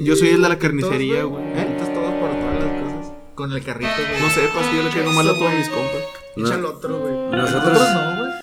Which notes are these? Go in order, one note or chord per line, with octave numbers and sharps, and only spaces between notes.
G4
D3 D#3 F#3 C#4 D4
A3 D#5
A4
B3
D#6
D#4
C#5
C4
F4 F#5
F5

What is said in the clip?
Yo soy el de la carnicería, güey. ¿Eh? Todos por todas las cosas. Con el carrito, güey. No sepas que yo le caigo mal a todos mis compas. No. Echa el otro, güey. Nosotros- Nosotros no, güey.